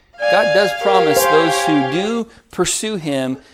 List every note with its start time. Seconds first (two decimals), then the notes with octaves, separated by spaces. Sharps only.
0.19 D5 F5 G#5
0.81 G4 A#4 C#5
1.17 C5 G#5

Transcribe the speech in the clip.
God does promise those who do pursue him